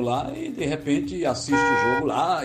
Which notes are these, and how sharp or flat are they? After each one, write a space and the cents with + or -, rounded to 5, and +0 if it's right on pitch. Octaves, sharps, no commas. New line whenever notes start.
A#4 +40 G5 +40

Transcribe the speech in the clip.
lá e de repente assiste o jogo lá